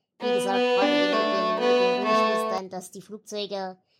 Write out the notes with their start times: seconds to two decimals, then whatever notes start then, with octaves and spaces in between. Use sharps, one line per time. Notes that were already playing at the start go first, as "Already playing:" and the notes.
0.21 B3
0.52 B3
0.82 D4
1.13 A3
1.59 B3
2.05 A3